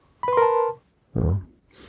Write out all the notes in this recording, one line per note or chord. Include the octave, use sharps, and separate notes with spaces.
A#4 B4 A5 B5 C6